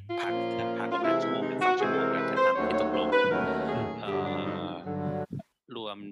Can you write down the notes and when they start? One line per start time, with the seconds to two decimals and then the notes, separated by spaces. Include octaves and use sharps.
0.09 F4
0.28 A#2 F3 A#3 C#4
0.92 F4
1.04 C3 E3 G#3 C4 E4
1.22 E4
1.42 D#4
1.61 F#4
1.80 C3 E3 G#3 C4 G#4
1.92 A4
1.98 A#4
2.17 B4
2.36 C5
2.55 D#2 D#3 F#3 A3 C#4 C#5
2.74 C#5
2.93 C5
3.12 B4
3.31 D#2 D#3 F#3 A3 C#4 A#4
3.69 G#4
4.07 G2 D3 F#3 G4
4.26 D4
4.45 D#4
4.83 G2 D3 F#3